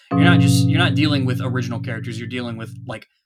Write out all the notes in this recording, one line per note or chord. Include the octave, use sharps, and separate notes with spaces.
G#2 B2 F3 C#4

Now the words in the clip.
you're not just you're not dealing with original characters. You're dealing with like